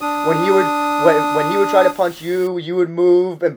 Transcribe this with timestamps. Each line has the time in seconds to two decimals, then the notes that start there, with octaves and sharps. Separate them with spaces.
0.01 D4 D#6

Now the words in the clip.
when he would when when he would try to punch you, you would move, and